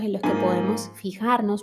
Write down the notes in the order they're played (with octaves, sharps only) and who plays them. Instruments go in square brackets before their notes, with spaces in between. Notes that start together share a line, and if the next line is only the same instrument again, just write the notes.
[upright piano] G#2 F3 A#3 G#5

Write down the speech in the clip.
en los que podemos fijarnos